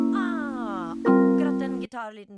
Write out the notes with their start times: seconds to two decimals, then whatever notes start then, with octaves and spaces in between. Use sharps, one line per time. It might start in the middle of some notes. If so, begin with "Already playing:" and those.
Already playing: A#3 C#4 E4
1.05 G3 C4 F4 A#4